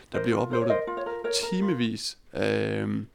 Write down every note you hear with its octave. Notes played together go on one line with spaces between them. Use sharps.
A#4 C5 D#5
F4
A#4 C5
C#5
A#4 C5 D#5
F4
C#5
A#4
A#4 C#5
A#4
F4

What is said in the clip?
Der bliver uploadet timevis af,